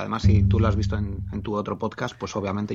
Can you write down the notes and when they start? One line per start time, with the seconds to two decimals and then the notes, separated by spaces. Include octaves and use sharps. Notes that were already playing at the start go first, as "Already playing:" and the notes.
0.23 D1 G2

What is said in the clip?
Además, si tú lo has visto en, tu otro podcast, pues obviamente.